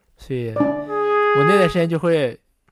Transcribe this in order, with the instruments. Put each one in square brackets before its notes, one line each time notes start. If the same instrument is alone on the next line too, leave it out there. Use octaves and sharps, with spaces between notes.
[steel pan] D4 D5
[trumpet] G#4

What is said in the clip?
所以，我那段时间就会，